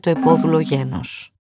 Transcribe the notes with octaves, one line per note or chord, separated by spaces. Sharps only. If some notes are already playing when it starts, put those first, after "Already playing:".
C4
B3
G3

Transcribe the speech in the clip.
το υπόδουλο γένος.